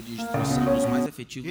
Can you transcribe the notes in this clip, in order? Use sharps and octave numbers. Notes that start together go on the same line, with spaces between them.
A#3
C#2
B2
C#4
B2